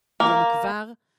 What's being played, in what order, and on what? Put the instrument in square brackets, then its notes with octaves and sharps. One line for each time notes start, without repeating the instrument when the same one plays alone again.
[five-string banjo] A#3